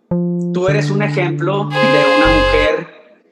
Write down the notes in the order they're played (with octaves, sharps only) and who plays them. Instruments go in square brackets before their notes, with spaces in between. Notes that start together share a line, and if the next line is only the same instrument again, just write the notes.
[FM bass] F3
D3
[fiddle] G#4 C5
[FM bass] F#1